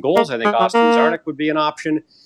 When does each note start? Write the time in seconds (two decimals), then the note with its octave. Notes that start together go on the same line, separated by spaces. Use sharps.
0.16 A#3
0.45 G#3
0.60 F#3
0.74 A#3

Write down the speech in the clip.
goals, I think Austin Czarnik would be an option.